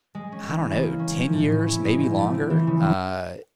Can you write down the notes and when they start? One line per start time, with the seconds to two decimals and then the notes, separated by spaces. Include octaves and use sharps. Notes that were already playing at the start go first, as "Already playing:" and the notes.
0.15 G#3
0.32 C#4
0.49 E3
0.66 C#3
0.83 A#3
0.99 C#4
1.16 F3
1.33 A2
1.49 C#4
1.66 E4
1.84 G#3
2.00 F3
2.17 A3
2.34 C4
2.50 E3
2.67 C#3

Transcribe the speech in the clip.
I don't know ten years, maybe longer, uh,